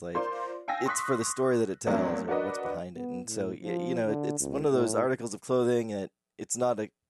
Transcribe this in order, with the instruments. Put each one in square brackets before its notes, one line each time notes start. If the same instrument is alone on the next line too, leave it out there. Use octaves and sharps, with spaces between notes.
[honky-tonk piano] F4 A#4 C5 D5 C6
F5 G5 G#5 E6 A#6
C6 C#6 D#6 F#6 B6
E2 A2 F#3 A#3 C4 D4
D4 F#4 A#4 B4 D5 D#5
[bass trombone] B3
A2
F3
D3
C#2
A2